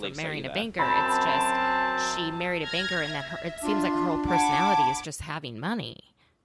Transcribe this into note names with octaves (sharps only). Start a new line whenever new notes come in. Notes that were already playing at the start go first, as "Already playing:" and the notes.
F#2 C4 A5 B5
F6 G#6 A#6
E5
D4 F4
F#5 A5 B5 D6 G#6